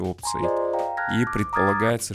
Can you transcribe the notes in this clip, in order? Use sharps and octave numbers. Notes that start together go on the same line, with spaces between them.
G#5 A#5 C6
F4 G#4 C5 D5 D#5
F5 G5 A#5
A5 F6 F#6 G#6 A#6
D6
A#5 D6 D#6 F6 G#6 A6